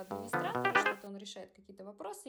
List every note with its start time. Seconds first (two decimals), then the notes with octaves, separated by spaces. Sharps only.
0.11 G2
0.33 D3 F3 B3
0.55 B2
0.65 G4
0.75 G#3 D4 G4 B4
0.86 G#4 C5